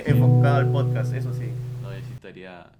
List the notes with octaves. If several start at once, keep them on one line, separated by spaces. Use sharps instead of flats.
B2 D3 D#3 B3